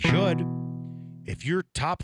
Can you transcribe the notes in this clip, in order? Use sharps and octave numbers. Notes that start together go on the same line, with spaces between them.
B2 E3